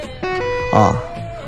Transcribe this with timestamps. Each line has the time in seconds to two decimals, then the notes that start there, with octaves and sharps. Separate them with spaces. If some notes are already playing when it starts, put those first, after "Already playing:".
0.24 F#4
0.41 B4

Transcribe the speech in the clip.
啊，